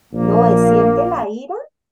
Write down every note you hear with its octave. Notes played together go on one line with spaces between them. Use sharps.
A#1 A#3